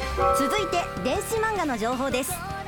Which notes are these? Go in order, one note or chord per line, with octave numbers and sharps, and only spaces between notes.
F#4 B4 C#5 G5 C#6 E6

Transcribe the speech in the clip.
続いて電子漫画の情報です。